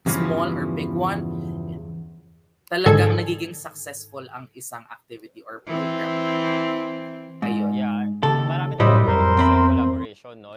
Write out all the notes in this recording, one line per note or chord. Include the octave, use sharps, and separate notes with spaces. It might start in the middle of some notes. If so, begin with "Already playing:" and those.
E2 G2 C#3 E3 F3
G#2 D3 D#3 G#4 A4 G#6
E3 C4
G#2
D#2 C#3 A4
F#2 A2 F#3 G3 E4 C5 D#5
F2 A#4 C5 C6
E2 C4 B5